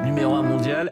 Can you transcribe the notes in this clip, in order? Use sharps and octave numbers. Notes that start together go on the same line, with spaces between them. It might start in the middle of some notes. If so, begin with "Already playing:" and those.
Already playing: G2 E4
D#4
G3
E4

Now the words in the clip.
numéro un mondial.